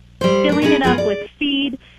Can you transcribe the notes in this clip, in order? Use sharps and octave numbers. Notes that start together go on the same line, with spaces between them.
G3 E4 C5
D4 A#4
C#4 D#4 E4 F#4 G#4
B3 F4 G#4 A#4
D5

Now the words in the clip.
filling it up with feed,